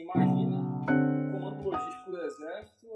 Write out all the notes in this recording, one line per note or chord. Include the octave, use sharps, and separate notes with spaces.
B1 C#3 F#3
D3 C4 G4 C#5 F#6 C#7
F#5 D#6